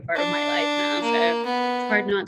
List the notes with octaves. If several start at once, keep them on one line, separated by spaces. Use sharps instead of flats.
D4
A#3
B3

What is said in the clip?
part of my life now. So it's hard not